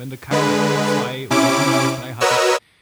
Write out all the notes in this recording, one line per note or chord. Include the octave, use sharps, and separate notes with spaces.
D3 G#3 B4
C3 C#4 E4 D6 D7
F#4 A#4 B4 C#5 D#5 E6